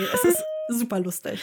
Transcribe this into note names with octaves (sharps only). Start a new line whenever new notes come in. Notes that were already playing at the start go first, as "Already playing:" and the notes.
B4
F4
D#5